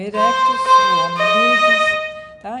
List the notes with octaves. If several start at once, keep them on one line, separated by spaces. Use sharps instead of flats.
C5
C5
D#5